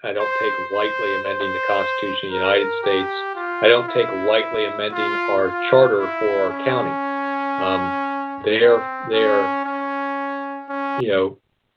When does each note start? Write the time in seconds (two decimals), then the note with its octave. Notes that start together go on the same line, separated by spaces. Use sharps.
0.20 C5
0.73 C5
1.25 C5
2.31 A#4
2.83 G4
3.36 F4
3.88 E4
4.92 F4
5.45 F4
5.98 E4
6.50 C#4
8.60 C4
9.13 C#4
9.65 C#4
10.69 C#4